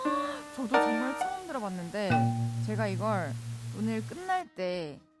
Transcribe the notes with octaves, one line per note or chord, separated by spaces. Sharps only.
D4
D#4 A#4 D5 F#5 A5
F#5
A#2 A#3 G5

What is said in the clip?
저도 정말 처음 들어봤는데 제가 이걸 오늘 끝날 때